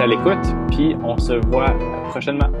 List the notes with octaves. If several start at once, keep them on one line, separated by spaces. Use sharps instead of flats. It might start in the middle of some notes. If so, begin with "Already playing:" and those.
Already playing: B2 A3 B3 C#4
F#4
E2
A4
E2
E2
E2
E2
B2 B4
A4
B2 B4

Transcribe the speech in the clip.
à l'écoute, puis on se voit prochainement.